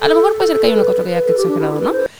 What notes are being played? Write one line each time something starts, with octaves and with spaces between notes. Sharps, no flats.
A4
A4
B4
A4
G4
D4
E4
A4
B4
C5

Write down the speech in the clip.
A lo mejor puede ser que hay uno que otro que diga qué exagerado, ¿no?